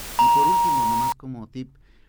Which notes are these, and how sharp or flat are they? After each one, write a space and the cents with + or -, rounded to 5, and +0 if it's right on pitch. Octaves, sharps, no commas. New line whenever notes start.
A#5 +15